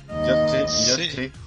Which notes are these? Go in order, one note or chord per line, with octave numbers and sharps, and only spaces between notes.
D#2 D#5